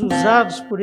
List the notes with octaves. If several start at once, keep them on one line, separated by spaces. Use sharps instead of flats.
B3
F3 C4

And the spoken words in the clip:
usados por